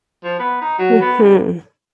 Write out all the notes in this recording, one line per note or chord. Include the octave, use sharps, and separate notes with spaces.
F3
B3
D#4
F#3
B3
C#2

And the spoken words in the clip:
Mm-hmm.